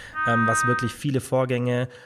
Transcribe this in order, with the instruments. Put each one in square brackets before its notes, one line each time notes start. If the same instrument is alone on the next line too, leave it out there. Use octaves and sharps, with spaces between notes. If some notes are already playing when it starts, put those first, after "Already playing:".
[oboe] D#4